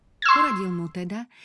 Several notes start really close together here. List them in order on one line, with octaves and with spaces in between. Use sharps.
G#6 E6 C6